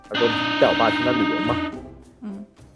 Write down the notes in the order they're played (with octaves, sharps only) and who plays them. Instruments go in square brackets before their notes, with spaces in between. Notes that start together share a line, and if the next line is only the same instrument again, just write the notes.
[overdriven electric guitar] D4 D#4